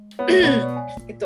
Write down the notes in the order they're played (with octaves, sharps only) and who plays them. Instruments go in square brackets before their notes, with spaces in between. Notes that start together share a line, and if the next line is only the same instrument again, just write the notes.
[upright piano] B3 [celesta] C#5
[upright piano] A3 [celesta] C#5
[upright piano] B2 B3 [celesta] C#5
[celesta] D5
G#5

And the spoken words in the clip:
Hmm. itu.